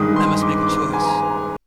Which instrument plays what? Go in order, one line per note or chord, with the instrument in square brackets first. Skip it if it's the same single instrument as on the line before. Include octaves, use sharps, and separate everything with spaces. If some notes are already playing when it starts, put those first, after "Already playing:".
Already playing: [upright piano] G2 D#3 G#3 D#6
C6
D6
D6
C6
G#5
A#5